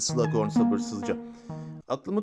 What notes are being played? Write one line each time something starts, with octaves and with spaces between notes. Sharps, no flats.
D#3
G#5
A#3
A#3
D#3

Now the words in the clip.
Slughorn sabırsızca. Aklımı